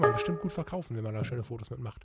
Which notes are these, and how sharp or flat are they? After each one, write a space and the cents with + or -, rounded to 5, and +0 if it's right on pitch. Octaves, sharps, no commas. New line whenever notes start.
G#4 +0 D5 +40